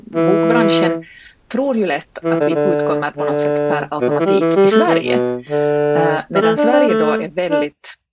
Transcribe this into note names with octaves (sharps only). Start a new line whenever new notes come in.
E3
E3
D3
E3
D3
D3
B2
D3
E3
G3
E3
G3
A3
E3
B2
D3
G3
A3
D4
D4
A3
D4